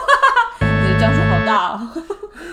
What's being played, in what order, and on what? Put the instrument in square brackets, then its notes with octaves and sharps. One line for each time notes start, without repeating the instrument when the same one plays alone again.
[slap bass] G#1 [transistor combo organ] A3 C#5